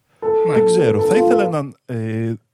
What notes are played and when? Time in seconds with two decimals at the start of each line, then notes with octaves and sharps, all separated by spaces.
0.22 A4
0.53 A4
0.84 B4
0.99 A4
1.14 F4
1.30 B4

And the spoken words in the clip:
Δεν Μάλιστα. ξέρω. Θα ήθελα έναν ε,